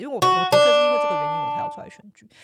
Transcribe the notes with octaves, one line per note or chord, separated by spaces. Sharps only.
F#4
D4